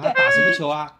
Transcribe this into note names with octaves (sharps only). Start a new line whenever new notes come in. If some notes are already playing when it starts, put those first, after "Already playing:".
C5
C#5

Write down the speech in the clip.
对他打什么球啊？